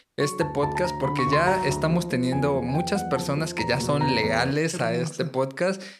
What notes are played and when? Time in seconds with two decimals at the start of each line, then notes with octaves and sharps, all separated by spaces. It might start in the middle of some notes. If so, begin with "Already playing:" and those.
0.20 F#3 C#6
0.41 D2 A5
0.62 D2 A5
0.75 A5
0.84 D2 A#5
1.04 D3 B5
1.19 C#6
1.26 D2
1.33 C6
1.47 F#3 A#5
1.69 D2
1.90 F3
2.10 F3
2.32 E2 G#5
2.53 E2
2.68 G#5
2.74 F3 G5
2.95 E2 F#5
3.16 F3 A5
3.37 F3
3.59 E2 A#5
3.80 B2
4.01 E2 A#5
4.22 E2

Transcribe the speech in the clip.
este podcast, porque ya estamos teniendo muchas personas que ya son leales a este podcast